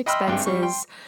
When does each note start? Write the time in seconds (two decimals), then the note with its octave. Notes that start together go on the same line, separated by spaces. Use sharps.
0.06 D#5 G5 B5 C6 E6 F6
0.27 G#1 G2 G5
0.46 F3 G3 C#6
0.63 G5 C6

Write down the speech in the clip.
expenses